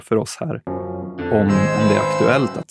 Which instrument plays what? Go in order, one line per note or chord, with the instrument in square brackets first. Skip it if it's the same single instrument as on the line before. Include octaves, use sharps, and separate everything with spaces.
[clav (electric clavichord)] F#2 F3 C#4
[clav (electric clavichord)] F2 [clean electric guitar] D3
[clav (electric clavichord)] G#1 [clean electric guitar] G#3 [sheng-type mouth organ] C5 E6
[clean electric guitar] F#2 B4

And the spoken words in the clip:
för oss här om, om det är aktuellt att